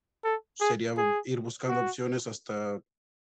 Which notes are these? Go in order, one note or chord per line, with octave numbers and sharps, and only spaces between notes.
A4
G#4
G#4
F#4